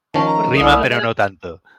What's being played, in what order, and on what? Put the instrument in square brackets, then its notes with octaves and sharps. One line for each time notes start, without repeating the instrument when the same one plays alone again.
[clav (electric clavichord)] D#3 F3 C#4 [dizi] A5
[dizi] A#5
[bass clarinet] C2 [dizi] D#6